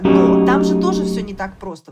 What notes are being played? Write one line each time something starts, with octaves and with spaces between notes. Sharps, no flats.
F#3 A3 C#4 D#4 F#4 G4